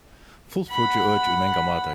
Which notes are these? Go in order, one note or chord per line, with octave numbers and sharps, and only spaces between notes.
F#5 B5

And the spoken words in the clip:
fullfordje öde i många matar.